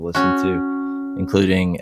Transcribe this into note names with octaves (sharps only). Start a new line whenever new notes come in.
C#4 F#4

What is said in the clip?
listen to, including